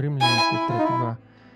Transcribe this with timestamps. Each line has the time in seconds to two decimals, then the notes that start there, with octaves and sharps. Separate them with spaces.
0.21 E4 G#5
0.38 E4
0.53 E4
0.69 F4
0.78 D#4
0.84 E4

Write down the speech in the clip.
римляните 3 глава